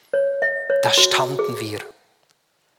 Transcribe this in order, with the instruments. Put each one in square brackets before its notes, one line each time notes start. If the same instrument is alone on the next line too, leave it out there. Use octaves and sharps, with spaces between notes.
[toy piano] C#5
E5
C#5
F#4
G#4